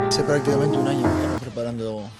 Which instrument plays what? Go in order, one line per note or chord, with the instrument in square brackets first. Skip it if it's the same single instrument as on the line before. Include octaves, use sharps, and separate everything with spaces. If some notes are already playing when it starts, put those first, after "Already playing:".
Already playing: [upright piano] A#1 A#2 G#3 [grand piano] G4
[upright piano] A#1 A#2 G#3 [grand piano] G#4
[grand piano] D#4
F4
[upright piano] F1 F2 C3 [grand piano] D#4